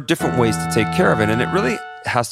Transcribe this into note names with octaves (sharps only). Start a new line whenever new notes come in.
E2 A4 F#5